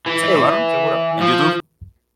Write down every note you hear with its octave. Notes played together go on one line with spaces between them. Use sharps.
E3
F3